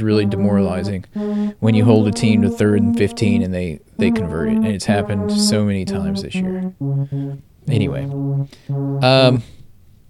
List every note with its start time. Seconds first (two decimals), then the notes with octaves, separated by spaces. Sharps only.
0.11 G#3
0.22 G3
1.15 G#3
1.63 B3
2.00 B3
2.09 A#3
3.99 A3
4.06 A#3
4.15 A3
4.88 A3
4.92 G#3
5.87 G3
6.34 F#3
6.81 C#3
7.12 C#3
7.67 D3
7.76 C#3
8.69 C#3
9.17 C#3